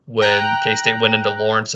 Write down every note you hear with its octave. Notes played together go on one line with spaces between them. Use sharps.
G5 A#5 F#6